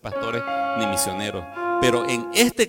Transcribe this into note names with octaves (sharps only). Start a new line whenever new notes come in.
C#4 C#5
F5
G#5
F4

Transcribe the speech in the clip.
pastores ni misioneros. Pero en este